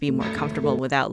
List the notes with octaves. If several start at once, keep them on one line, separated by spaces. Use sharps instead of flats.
A3
A3
A4